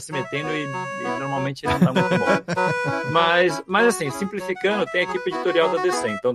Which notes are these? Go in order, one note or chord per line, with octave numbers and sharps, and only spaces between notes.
F#3 C#5
E5
C#5
B3 F#4
F#3
B3 E4
F#3
B3 E4
F#3 B4
C#4 E4
F#3 B4
C#4 E4
F#3
C#4 E4
F#3 F#4
F#4
C#4 E4 G#4
F#3 C#5
F#5
B3 E4 G#5
E5
F#3 C#5
G#4
B4
B3 E4 F#4
F#4
F#3 G#4
F#4
F#4
B3 E4 G#4
E5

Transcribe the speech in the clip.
se metendo e, e normalmente não dá muito bom. mas, mas assim, simplificando, tem a equipe editorial da DC. Então